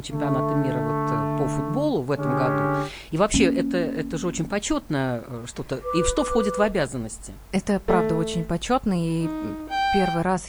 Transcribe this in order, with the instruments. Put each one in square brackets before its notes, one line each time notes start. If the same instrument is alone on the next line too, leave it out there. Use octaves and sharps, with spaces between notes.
[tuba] D3 [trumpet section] A3
[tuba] D3 [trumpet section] G#3 C#4 G4
[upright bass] A#3 C#4
[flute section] B4 D6
[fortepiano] A3
[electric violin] D#4
G5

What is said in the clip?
чемпионата мира вот э, по футболу в этом году. И вообще это, это же очень почетно э, что-то. И что входит в обязанности? Это правда очень почетно. И первый раз